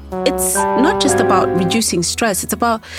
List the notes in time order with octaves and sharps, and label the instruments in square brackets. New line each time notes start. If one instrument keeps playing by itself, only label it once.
[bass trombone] F#3
[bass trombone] G3 [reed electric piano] A5 B5 G6
[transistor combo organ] G#2 C4 G4 [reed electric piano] F#4 F5 G#6